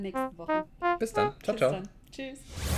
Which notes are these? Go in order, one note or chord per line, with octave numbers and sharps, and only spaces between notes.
C4
D#4
F4
G#4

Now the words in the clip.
nächsten Woche. Bis dann. Ciao, Bis ciao. Dann. Tschüss.